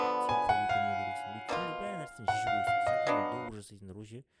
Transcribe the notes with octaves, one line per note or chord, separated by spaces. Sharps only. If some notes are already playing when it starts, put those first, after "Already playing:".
Already playing: D3 F3 B3 B5
G#5
F#5
F5
B2 A#3 D4 F4
F#5
F5
F5
D#5
F#3 B3 D4